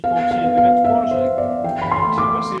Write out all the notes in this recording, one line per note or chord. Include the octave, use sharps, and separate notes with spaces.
B3 F5
F5
B3
F5
B3 E5
C5
B3
D5
E3 G5
B5
C6
A3
D6